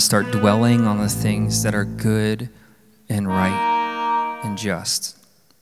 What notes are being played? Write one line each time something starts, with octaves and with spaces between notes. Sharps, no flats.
B3
A1
A#3 D#4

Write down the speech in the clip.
start dwelling on the things that are good and right and just.